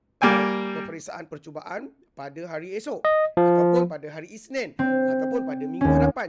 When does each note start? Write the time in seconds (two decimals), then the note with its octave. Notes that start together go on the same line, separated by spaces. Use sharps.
0.22 G3 A#3 G5 G#5
3.05 D#5
3.37 F3
4.79 C4
5.81 D#2 C#4